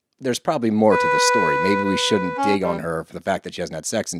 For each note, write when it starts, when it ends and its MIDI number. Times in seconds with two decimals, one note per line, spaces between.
0.91 1.84 71
1.84 2.37 71
2.37 2.54 61
2.63 2.77 55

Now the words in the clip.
there's probably more to the story. Maybe we shouldn't dig on her for the fact that she hasn't had sex in